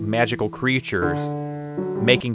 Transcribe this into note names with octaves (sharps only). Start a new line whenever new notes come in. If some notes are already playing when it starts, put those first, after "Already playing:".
Already playing: E3
D3
F#3
G3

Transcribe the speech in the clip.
magical creatures making